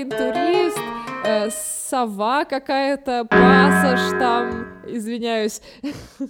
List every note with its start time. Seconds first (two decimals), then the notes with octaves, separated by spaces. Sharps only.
0.11 A3
0.35 F4
0.53 G#4
0.76 A#3
1.07 C4
1.25 D#5
3.32 F#2 G#3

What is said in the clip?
Интурист, э, Сова какая-то, Пассаж, там, извиняюсь,